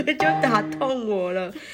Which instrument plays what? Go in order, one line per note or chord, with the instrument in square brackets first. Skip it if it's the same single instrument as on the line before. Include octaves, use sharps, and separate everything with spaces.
[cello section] D#3 [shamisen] G4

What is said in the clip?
就打痛我了。